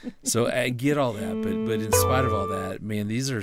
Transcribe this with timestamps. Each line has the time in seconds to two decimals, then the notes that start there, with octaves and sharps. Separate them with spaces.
1.15 A3
1.93 F#2 A4 B4 D6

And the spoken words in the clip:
so I get all that, but but in spite of all that, man, these are